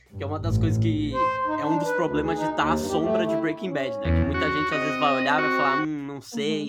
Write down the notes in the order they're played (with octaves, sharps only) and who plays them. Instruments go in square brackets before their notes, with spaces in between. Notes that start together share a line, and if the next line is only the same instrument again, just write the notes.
[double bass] G2
A1
[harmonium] C5
D#4
D4
B4
D2
G#4
D#4
D#2
G2
G4
A3
E4
[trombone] C#4
[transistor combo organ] E2
F#4
[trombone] C4 [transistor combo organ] D#5
[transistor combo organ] F#4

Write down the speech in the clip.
que é uma das coisas que é um dos problemas de estar tá à sombra de Breaking Bad, né? Que muita gente às vezes vai olhar, vai falar, hum, não sei.